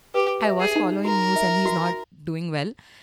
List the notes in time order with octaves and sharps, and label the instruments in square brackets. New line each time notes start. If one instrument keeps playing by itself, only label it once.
[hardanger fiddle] G4 [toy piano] B4
[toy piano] E5
[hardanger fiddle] G#4
[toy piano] D#4
[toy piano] F#4 [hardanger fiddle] A#4
[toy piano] E5
F#4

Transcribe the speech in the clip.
I was following news and he's not doing well